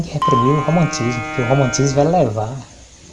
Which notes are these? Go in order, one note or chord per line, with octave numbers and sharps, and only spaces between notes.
D#3 C6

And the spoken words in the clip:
que reprimir o romantismo, porque o romantismo vai levar.